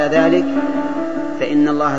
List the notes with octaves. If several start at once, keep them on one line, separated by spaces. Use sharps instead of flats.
C#4
D4
D4
E4
D4